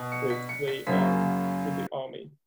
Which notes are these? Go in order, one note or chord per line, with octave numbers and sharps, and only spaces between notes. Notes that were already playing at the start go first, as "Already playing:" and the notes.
Already playing: B2
C#7
B6
C#7
B6
F#2 C#3 F#3 A#3 B6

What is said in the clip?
with the um, with the army